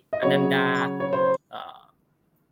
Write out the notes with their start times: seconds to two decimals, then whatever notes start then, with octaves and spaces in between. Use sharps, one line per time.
0.13 D#5
0.23 C#3 F#3 C#5
1.00 C#5
1.13 C5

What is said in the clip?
อนันดาเอ่อ